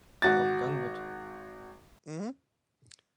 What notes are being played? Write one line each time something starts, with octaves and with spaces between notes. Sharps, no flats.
G#1 F#4 A6